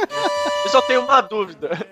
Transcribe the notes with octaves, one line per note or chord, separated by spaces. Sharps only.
D5 B5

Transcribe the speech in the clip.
Eu só tenho uma dúvida.